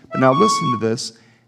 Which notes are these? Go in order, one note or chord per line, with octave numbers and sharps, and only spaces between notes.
E5
D6
C#6